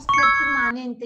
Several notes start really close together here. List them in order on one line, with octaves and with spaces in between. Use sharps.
C#6 C#7 G#6 E6